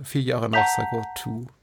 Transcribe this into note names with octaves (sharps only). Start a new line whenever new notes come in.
F#5 A5 A#5 G6 B6 F7